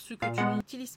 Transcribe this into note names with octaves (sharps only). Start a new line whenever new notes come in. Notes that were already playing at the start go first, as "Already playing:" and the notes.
A#2 F5
G#3 B3 F#5